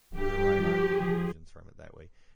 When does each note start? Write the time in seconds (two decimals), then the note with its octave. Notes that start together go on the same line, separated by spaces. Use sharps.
0.18 G2 G4
0.59 F3
1.00 F3 G#4